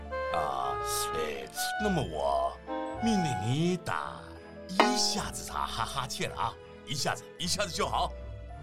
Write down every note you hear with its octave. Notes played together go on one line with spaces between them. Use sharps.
C5
G#4
F#5
C4 D#4
F#5 G#5
G#3 F#4 G#4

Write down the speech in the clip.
啊，哎，那么我命令你打一下子打哈哈欠了啊，一下子，一下子就好。